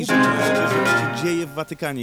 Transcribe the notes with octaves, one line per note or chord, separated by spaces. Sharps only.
G#3 C4 D#4 G#4
A#2
G#3 C4 D#4 G#4
A#2
G3 C4
A#2